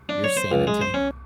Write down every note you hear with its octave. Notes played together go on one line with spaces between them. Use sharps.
D4
C#5
C5
C#2
G#3
C5
C#4